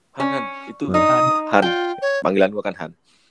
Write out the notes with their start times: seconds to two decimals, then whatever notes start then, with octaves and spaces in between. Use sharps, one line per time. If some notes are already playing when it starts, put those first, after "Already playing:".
0.20 C#4
0.94 D#4 D#6
1.62 F4 G5
2.02 C#5